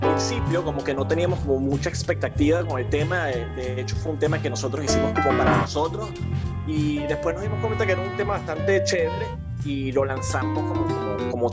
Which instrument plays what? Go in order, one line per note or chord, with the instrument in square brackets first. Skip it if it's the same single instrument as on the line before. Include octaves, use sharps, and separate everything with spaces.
[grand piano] C#4 G4 A4 B4 C#5 D#5
[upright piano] A3 E4
G5 E6 B6
B2 F#3 D#4
F1 G2 A#2 D#3
[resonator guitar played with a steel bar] D4 D5
[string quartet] A#2 F#4
[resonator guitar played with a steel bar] C#5 D5
[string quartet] A#4 B4
[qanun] C5
G5
D#4
F4
E4
G4
G5
B2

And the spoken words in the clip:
principio como que no teníamos como mucha expectativa con el tema, de, hecho fue un tema que nosotros hicimos como para nosotros y después nos dimos cuenta que era un tema bastante chévere y lo lanzamos como, como, como